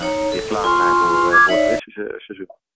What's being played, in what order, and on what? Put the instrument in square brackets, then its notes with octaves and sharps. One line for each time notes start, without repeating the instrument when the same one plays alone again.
[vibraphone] D#4 C#5 A#5
A4
[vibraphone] F4 G#5 C#6 [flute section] C6 F6
[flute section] D6 F6 G#6
[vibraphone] D#4 C#5 D5 [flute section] E5